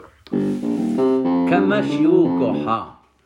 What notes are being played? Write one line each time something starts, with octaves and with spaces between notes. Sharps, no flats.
G1
A#1
D#1
C3
F2
G2
C#2
D3
E3
F2
D2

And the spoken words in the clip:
Kama korha.